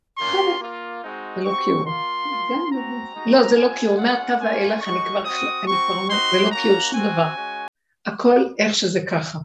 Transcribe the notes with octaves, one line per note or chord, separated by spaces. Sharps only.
A#3 C#4 F4 C6
A#3 F4
G#3 C4 D#4 F#4
C4 F#4 C#6
A#3 F4 C6
A#3 F4
C4 F#4 A#5
G#3 D#4 F#4
C4 F4 G#5
G#3 C#4 F4 F#5
A#3 C#4 F4 G#5
G#3 D#4 F#4 C#6
C4 F#4 D#6
C4 F#4 C#6
C4 D#4 F#4 C6
A#3 C#4 F#4 A#5
C4 F#4 G#5
G#3 C#4 F#4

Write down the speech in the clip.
חלק, זה לא כיעור. גם. לא, זה לא כיעור. מעתה ואילך אני כבר, אני כבר אומרת, זה לא כיעור שום דבר. הכל איך שזה ככה.